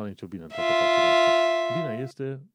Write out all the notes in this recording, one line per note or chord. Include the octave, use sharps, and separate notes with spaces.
F4 E5